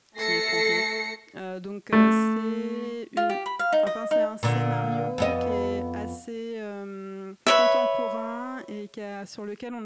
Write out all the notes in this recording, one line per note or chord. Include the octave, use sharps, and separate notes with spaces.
A3 A4 A#6 C7 C#7
A3
F4
G4
B5
F5
D#4
D#5
D#4
A#2 D3
F2 B3 D#5
B4 C#5 E5